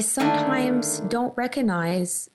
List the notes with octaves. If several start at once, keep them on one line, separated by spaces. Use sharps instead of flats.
D3 D#3 A3 A#3 D4